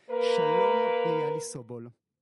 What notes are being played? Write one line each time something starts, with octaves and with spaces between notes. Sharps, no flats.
A#3 A#4 B4